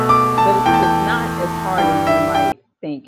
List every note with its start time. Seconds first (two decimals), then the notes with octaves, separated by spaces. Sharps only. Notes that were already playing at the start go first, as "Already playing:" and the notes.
Already playing: B2 A3 E6
0.09 D6
0.38 A5
0.66 E2 E3 A3 G5
0.74 A5
0.83 G5
1.78 G2 E3 G3 G5
2.07 E5
2.35 G5